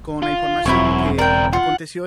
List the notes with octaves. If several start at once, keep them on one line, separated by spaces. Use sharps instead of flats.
F4
E1 F#2 C4 E4 C#5
C#2 A#4 D5 G5
F4 F#5